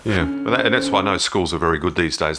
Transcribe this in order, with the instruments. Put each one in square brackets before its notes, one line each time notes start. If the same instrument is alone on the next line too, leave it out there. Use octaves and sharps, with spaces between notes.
[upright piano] D3 C#4
D3 C4
D3 C#4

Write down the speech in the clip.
Yeah, well, that, and that's why I know schools are very good these days.